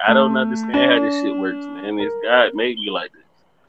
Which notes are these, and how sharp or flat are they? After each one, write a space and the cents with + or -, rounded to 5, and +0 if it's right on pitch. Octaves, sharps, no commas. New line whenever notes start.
A3 +15
D4 -45
A#4 +0